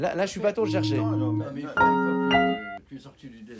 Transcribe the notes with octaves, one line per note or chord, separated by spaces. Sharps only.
A2 D#4
F#3 C4 G#4 A#5 F6
F5 B6 F7